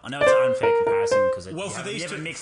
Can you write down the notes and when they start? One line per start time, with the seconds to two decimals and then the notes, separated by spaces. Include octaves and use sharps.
0.21 D5
0.27 C5
0.63 A#4
0.87 A#4
1.11 C5